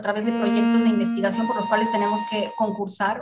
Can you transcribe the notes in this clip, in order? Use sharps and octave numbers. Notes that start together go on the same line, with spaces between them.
A#3
A#5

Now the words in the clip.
través de proyectos de investigación por los cuales tenemos que concursar.